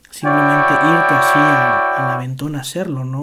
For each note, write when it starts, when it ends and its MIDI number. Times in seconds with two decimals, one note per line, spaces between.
0.24 2.18 64
0.24 2.18 66
0.24 2.18 73
0.24 2.18 74
0.24 2.18 79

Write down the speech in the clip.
simplemente irte así al, al aventón a hacerlo, ¿no?